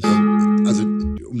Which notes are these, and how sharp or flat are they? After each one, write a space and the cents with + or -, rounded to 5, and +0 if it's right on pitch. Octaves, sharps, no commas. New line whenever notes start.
G#3 +10 F4 +0 A4 -45